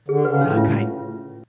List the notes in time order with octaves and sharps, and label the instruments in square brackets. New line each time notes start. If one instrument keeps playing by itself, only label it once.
[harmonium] D3 [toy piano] G#4
[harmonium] C#3 [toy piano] B4
[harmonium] A2 [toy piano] C#4
[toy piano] F4